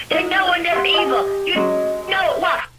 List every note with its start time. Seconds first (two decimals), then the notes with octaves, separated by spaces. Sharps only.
0.11 D#4 E4
0.72 G4 E5 F#5 C6
0.94 D#5 G#5
1.55 F#3 G#3 C#4 D#5
2.21 E5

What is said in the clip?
They know when they're evil. You know why?